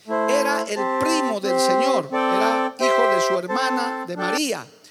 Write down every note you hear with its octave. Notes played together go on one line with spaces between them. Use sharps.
A3 E4 C5
C4 G4 C5 A5
C4 G4 C5
C4 A4 D5 G5
G4 C5 E5 G5
C4 A4 C5 A5
D4 A4 D5 G5